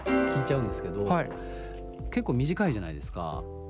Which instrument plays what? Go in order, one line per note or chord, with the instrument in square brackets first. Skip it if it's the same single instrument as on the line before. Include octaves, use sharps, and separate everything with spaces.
[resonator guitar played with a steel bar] E3 A#3 C4 G4 C5 D5